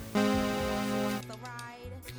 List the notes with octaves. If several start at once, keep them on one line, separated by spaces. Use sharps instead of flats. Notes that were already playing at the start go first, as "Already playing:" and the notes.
G#3 C4